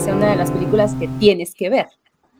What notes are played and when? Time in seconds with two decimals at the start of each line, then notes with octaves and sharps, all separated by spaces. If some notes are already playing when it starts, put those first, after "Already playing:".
Already playing: D3 E3 F3 G3
0.12 D3
0.20 C3
0.66 C3